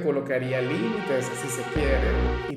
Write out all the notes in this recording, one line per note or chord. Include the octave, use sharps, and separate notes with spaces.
F#4 G4 A#4
B1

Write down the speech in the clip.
colocaría límites si se quiere, y